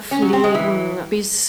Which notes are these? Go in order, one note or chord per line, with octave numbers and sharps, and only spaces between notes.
C#4
F#3
C4
G#3
E3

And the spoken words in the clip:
pflegen, bis